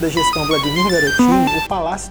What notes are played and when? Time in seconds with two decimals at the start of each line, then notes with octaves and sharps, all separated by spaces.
0.17 B5
0.33 D#6
0.51 C#6
0.63 B5
0.76 C6
0.89 A6
1.07 G6
1.19 B3
1.32 C4
1.47 A5